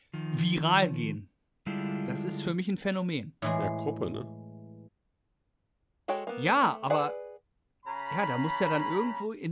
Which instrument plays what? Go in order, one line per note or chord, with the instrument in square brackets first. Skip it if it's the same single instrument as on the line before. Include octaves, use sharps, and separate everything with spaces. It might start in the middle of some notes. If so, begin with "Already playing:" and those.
[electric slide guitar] D#3 F3
D3 G3 G#3 D4 E4 F4
[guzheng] A2 E3 G#3
[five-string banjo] G#3 F#4 A4 C#5 G5
A#3 B3
A3
G#4 B4 D5 F#5
[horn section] C#3 A#5 B5